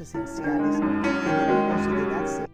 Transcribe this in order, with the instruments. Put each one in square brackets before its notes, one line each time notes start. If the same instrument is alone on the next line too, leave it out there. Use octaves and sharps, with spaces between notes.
[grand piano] C#4 [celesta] E4
[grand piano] D#3
[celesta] D4
[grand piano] G#3
[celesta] D#4
[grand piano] F#2
[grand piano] C#4 [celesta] E4
[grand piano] D#3
[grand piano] G#3 [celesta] F#4
[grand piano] F#2
[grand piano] C#4 [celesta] G4
[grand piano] D#3